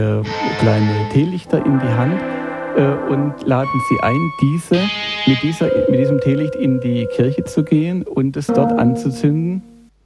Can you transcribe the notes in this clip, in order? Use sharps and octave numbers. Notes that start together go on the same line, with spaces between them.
G#2 D#4 A4
E3 C4 D4
C#6
G#4 D#5
B4 C5 F6
A#3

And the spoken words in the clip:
kleine Teelichter in die Hand und laden sie ein, diese, mit, dieser, mit diesem Teelicht in die Kirche zu gehen und es dort anzuzünden